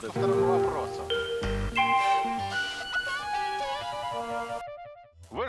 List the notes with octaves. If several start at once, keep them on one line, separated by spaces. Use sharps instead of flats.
A#2 G4
A#4
G5 C6 C7 E7
F#6
G#5
B5
A#3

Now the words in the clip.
ты- ко второму вопросу. Вы